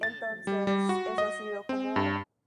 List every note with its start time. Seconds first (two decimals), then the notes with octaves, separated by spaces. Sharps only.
0.03 A6
0.47 G3
0.67 G3
0.89 F#4
1.18 D#5
1.69 C4
1.96 G2